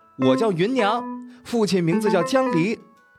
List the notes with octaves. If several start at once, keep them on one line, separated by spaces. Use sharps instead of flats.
C4
B3
A3
A3
C4
C4
B3